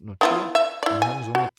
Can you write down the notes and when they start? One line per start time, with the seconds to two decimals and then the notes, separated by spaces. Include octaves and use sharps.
0.21 B3 E4 F4
0.55 E5
0.83 E4 D5
1.02 G#5
1.35 F#4